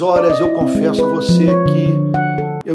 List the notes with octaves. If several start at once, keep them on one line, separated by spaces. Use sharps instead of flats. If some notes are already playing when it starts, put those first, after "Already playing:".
D5
D#5
E4
C4
G#3
B4
F3
C#5
D3
D3
F#5
A4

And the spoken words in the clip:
horas eu confesso a você que eu